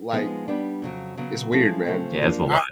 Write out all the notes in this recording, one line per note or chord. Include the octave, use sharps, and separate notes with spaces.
F3 G#3 B3 D#4
G3 B3 D4
F2 C#3 F#3
C#3 F#3 B3
F3 G#3 C#4 E4 A4
C#3 F3 A3 C4
F3 A#3 D4 F4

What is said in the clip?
Like, it's weird, man. yeah, it's a I, lot.